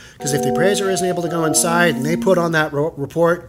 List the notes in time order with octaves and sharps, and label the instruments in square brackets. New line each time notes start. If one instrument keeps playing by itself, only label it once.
[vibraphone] A#3 G4 B4 F#5
F5
E4 A#4 D#5 F5 F#5 E6
A#3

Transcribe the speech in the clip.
Because if the appraiser isn't able to go inside and they put on that report,